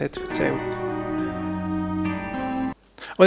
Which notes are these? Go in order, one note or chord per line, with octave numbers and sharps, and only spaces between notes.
F#4
A#2 G3 D4 D#4
F#4
D#4
F#2 F#3 C4 D#4
A2 G3 D4 G4
C4